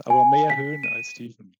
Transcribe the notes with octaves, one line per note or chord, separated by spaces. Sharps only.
G#5
B6
D#7